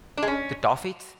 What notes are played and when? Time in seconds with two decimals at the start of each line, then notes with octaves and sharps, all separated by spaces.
0.17 D4
0.23 G#3
0.28 C#4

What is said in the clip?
Der David,